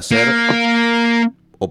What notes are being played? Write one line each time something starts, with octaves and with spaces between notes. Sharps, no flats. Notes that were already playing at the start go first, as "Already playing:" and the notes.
A#3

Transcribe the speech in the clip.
ser, o